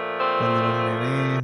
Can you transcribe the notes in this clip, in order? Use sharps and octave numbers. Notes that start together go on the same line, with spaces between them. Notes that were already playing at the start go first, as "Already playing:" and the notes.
Already playing: A#2 F3 A3
C4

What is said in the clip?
cuando los nenes